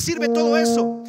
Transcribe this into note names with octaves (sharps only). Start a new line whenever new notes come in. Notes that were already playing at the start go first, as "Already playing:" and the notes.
A#3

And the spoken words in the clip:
sirve todo eso?